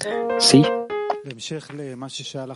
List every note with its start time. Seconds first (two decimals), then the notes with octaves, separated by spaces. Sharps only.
0.04 G#3
0.11 A#3 G#4
0.30 C5
0.37 A#4
0.64 C5
0.90 G#4